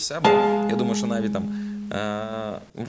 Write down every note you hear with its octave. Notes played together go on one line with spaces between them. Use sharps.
G#3 F5 A5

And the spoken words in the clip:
себе. Я думаю, що навіть там е,